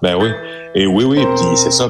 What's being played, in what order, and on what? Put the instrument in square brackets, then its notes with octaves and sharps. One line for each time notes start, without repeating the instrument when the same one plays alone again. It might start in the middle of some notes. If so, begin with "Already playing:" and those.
[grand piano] E3 G6 A6
[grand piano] E1 C5 [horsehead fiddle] C4 A#4